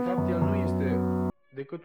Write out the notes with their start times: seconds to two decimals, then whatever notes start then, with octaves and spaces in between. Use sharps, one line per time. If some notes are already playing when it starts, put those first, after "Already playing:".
Already playing: B3
0.18 F#2
0.42 F#2
0.66 F#3
0.90 B3